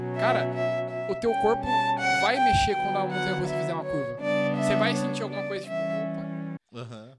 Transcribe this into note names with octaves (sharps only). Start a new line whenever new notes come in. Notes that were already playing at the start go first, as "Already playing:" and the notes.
Already playing: B2 F#3 C#4
E5
E5
E5
B2 G3 C#4 G5
A5
F#5
G5
D3 F#3 B3 G5
F#5
E5
C#5
C#3 G3 B3 D4 D5
E5
C#5
D5
E3 G3 C#4 E5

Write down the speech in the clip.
Cara, o teu corpo vai mexer quando a montanha russa fizer uma curva. Você vai sentir alguma coisa, tipo, opa. Aham.